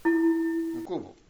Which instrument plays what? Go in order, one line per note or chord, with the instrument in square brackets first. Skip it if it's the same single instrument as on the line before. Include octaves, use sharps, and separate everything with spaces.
[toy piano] E4